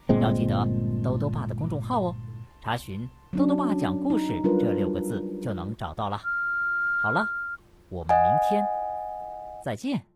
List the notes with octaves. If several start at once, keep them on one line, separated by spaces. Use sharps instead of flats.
G1 A#2 G#3 C4
F#3 C#4 D4
D#4
F#3 G3 D4 F4 A#4 B4
F6
D#5 F#5 G#5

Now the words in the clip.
要记得兜兜爸的公众号哦，查询“兜兜爸讲故事”这六个字就能找到了。好了，我们明天。再见。